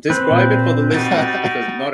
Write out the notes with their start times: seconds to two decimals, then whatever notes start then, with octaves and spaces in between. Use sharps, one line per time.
0.10 C4 B4
0.31 A#2
0.94 G3 D#4 F#4 A6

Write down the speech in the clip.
describe it for the listeners because not